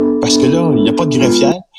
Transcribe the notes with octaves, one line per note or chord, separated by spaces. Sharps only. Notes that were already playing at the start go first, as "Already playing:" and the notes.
Already playing: B3 D4 A4 E5
B3 D4 A4 E5
G#3 B3 F4 B4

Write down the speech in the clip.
parce que là, il n'y a pas de greffière